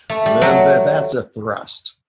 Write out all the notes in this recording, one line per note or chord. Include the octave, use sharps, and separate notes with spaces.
A3
G3
F#3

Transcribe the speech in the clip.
That's a thrust.